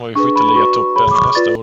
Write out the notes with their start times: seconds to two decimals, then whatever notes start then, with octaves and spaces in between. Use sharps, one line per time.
0.15 D4 G#4 B4 C#6
0.36 B5
0.48 B5
0.55 F#4 B4 D5 C#6
0.96 G#4 C#5 B5
1.11 D6
1.15 C#6
1.35 F4 B4 D5 A6